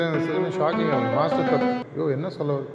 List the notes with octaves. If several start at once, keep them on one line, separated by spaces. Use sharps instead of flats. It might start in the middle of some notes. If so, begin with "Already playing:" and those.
E3
F#3
F#3
A3
C4
D4
C4
B3
B3